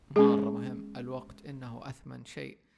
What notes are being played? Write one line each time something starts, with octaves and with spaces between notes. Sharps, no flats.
G#3 C#4 G#4